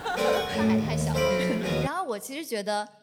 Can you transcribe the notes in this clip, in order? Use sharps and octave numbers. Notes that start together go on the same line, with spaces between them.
B3 C4 D4 A4 A#4 C5
F#5 C#6
F#2 A2
D#2
B1 C5 E5 F5 B5 D6
D#2 B2 F#3 B3 C#4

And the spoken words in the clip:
上海太小了。嗯然后我其实觉得，